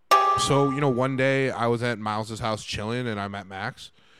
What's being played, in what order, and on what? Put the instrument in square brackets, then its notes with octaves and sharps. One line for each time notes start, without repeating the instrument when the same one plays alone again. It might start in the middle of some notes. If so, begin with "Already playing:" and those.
[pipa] G4 G#4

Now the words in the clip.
so you know, one day I was at Miles's house chilling, and I met Max,